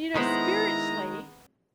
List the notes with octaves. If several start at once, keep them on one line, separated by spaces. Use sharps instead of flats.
D#3 G#3 B3 E4 C5 A#5 B5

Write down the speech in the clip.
you know, spiritually,